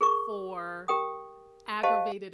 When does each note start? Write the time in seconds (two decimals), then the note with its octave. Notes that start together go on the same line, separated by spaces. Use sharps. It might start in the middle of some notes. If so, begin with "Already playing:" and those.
0.01 G#4 A#4 C#6
0.88 G4 A#4 G5 D#6
1.83 G4 C5 D#5 F5 A5